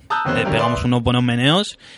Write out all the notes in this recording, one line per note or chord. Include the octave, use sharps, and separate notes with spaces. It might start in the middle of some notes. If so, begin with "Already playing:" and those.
A5 A#5 D#6 E6 F#6 G6
F1 D#2 B3 C#4 C5 F#6
D3 D#3 F#3 G3 A#3 C4
B4 D5 E5 C6